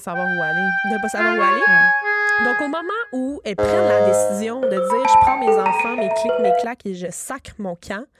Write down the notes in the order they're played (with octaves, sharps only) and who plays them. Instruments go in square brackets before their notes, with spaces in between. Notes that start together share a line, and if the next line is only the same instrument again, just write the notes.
[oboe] G5
F4
C#5
G#5
G#4
[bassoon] G#2
[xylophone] C5
E6
B5
A5
G5
A4
A#5
D#7
E5
A#5
B4
F5